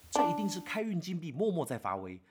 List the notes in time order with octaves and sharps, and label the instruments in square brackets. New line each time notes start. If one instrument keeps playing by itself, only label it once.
[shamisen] D4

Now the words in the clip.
这一定是开运金币默默在发威。